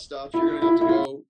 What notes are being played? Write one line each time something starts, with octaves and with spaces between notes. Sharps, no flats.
E4
E4
E4
F4